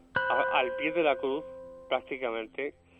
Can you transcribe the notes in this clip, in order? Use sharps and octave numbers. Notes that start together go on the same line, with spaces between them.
C5 B5 F#6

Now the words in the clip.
al pie de la cruz, prácticamente,